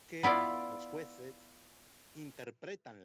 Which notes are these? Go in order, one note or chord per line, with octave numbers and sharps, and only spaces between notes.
B3 E4 F4 D5